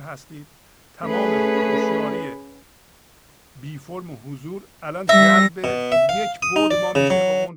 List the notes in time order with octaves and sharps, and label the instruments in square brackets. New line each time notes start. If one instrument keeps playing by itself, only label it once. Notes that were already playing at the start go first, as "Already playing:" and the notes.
[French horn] A3 [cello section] C#4 G#4 B4
[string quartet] G3 A#6 [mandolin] E5
[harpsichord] B2
E5
F5
D#6
D#4
D5
C#3
F#3